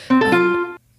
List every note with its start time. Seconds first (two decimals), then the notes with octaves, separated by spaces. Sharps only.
0.10 C4
0.21 A4
0.32 F4